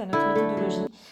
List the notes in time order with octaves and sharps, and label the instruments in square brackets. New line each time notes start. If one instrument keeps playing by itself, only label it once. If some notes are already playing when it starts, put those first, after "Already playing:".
[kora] D3 E4
A3
F#3